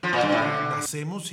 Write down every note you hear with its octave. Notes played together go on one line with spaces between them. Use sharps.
F3
A#2
G2
A2
D3